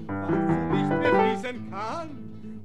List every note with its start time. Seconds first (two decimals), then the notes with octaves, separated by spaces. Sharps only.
0.09 G2
0.29 E3 G3
0.49 E2
0.70 D3 G3
0.91 A2 B4
1.05 B4
1.12 G3 G4
1.19 A4